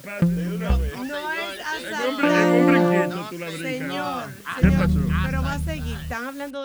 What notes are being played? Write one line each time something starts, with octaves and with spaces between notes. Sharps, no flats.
F3
C2
F3 D4
D1 D#2 F#3